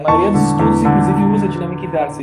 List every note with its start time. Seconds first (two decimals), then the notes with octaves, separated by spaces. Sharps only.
0.08 E2 A5 C#6
0.34 D3
0.59 E2
0.85 D3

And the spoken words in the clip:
maioria dos estudos, inclusive, usa dinâmica inversa.